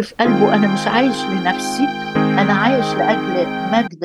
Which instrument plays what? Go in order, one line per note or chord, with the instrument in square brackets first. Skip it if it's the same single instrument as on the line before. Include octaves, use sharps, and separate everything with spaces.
[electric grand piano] D#3 G#3 C4 F4 G#4 [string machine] G5
[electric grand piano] D#3 G#3 C4 D#4 G#4